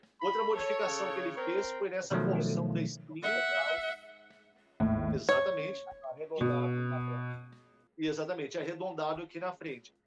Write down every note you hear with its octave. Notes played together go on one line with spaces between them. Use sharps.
B5
A4 C#5
C#3
C4 A#4
B2 D#3 F3 F#3 A3
E5 F#5
G#1 D#2 A2
C#5
B2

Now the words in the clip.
Outra modificação que ele fez foi nessa porção da espinha. Exatamente. Arredondado na frente. Exatamente, arredondado aqui na frente.